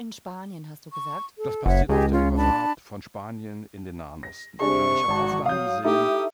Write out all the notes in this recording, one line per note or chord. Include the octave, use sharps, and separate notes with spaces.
C#6
A4
F#1 C#5 E5 F#5
C#2 G4 G#4 D#5
C#4 F4
D4 A5 B5
A#6
C3 G3 D4 G#4 C#6
G#1 F#4 A5
F#3 F5 D#6 G6
A3 D#4 E4 G4 D#6